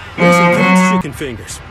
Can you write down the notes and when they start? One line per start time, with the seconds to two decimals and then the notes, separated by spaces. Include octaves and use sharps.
0.19 F3
0.56 F#3